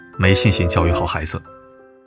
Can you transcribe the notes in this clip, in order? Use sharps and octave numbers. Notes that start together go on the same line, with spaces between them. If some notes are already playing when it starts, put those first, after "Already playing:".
B2 B4
A2
D#5
F3 D4
E5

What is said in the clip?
没信心教育好孩子。”